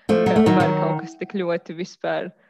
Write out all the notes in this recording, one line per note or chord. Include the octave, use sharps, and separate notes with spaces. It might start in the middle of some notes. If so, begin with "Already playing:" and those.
F3 A3
F#3
A3
D#3 F#3
D#3 F#3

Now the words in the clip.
ka var kaut kas tik ļoti vispār